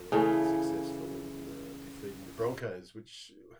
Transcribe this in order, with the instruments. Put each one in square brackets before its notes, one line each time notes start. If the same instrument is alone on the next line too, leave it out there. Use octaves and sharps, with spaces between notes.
[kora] C#3 E3 A3